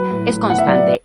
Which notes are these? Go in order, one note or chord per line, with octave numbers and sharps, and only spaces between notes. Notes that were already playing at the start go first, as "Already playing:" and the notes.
Already playing: F#3 B4
A2
A2
B3 F#5
E5
F#3 D5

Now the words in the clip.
es constante.